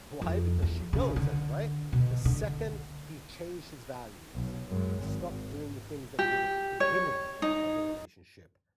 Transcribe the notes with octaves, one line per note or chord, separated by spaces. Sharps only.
F2
E2
C#3
D3
B2
D3
B1
F#2 G#3
G#1
G4
C#5
D#4